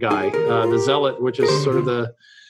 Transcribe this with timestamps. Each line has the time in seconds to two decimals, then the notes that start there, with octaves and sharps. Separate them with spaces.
0.10 D#4 G#4
0.22 G4
0.34 G#4 A#4
0.45 G#4
0.54 G4
0.62 F4
0.71 G4
1.40 G#4 A#4
1.48 G4 C5
1.72 F4